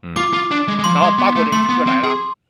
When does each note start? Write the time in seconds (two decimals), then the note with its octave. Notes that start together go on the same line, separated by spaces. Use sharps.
0.16 F4 D6
0.33 F4
0.51 D4
0.68 G#3
0.79 G#3
0.84 F3 C6
1.02 G#3
1.18 B3
1.36 A3
1.52 A3 C6
1.69 B3
1.87 C4
2.04 G#4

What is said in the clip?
嗯。然后八国联军就来了，